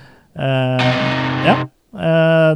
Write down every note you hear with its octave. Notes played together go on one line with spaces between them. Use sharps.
C3 D#4